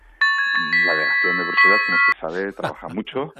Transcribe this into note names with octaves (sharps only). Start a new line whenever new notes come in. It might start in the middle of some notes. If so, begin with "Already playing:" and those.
C#6 A6
G#6
C#6 A6
B6
C#6
E6
C#6 B6
F6